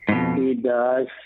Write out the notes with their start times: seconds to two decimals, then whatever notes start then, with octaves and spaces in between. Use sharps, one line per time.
0.09 G#2
0.12 B2
0.15 F2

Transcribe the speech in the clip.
e das